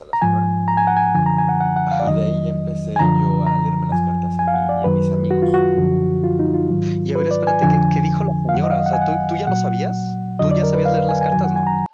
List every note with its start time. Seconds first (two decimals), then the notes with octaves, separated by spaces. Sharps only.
0.13 A#5
0.22 G#2 F3 G#5
0.68 A#5
0.77 G#5
0.87 F#5
0.97 G#5
1.15 F#2 D3 F3 G#5
1.26 A#5
1.38 G#5
1.49 F#5
1.60 F#5
1.76 F#5
1.91 F5
2.00 D5
2.07 F2 D#3 F#3 D#5
2.96 G#5
2.99 F#2 D3 F3 A#5
3.47 A#5
3.92 F#2 F3 G#5
4.39 G#5
4.48 F5
4.54 F#5
4.69 D5
4.84 F#2 D#3 F#3 B4
5.31 F#4
5.42 F4
5.54 F#4
5.77 F#2 D3 F3
6.24 F4
6.39 D#4
6.54 F4
6.70 G#2 D#3 F#3
7.15 B4
7.31 D5
7.47 G#5
7.62 F2 D3 F3 G#5
8.49 F5
8.55 F#2 D#3 F#3 F#5
8.64 D#5
8.71 F5
8.86 F#5
8.93 G#5
9.02 F#5
9.47 A#2 F#3 F#5
10.39 F2 D3 F#3 D#5
10.51 D5
10.63 A#4
10.74 B4
10.85 F5
11.09 G#5
11.21 G#5
11.32 F#2 D#3 F#3 G#5
11.44 F#5
11.56 G#5
11.67 A#5